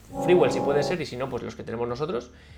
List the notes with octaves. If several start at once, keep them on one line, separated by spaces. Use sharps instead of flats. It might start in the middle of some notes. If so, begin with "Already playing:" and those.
C#3 E3 F#3 G3 C4 C#4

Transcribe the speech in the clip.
Freewell si puede ser y si no, pues los que tenemos nosotros.